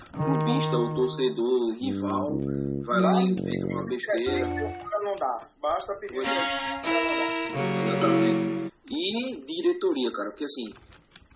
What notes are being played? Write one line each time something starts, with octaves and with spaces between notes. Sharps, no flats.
D#3
G2
C#2
F#3
F#1
F2 D4 F4 C5 F#5
C#4 F5 A#5
E4 A#4 E6
C#3 F#3 G3 A#3
E4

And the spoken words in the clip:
clubista ou torcedor rival, vai lá e inventa uma besteira. O não dá. Basta pedir crédito o cara não dá. Exatamente. E diretoria, cara, porque assim,